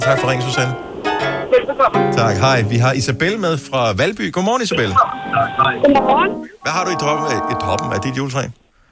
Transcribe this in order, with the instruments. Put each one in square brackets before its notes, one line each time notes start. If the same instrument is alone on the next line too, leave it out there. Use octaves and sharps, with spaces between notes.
[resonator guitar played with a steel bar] A#4 D5 E5
F#3 E4 F#4
F4 G5
D#4 G#4 F#5 G5 A5
F#2 C#3 E4 A4 C#5 A5
[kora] C#3 G3 F4 G5
[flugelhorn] G5
[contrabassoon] F#1
B2
[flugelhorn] F3 [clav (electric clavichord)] G#3 [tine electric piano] A#3 D#4
[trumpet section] A3 A#3 D#4 F#5 G5 C#6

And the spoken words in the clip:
Tak for ringen, Susanne. Velbekomme. Tak. Hej. Vi har Isabel med fra Valby. Godmorgen, Isabel. Godmorgen. Hvad har du i toppen, i toppen af dit juletræ?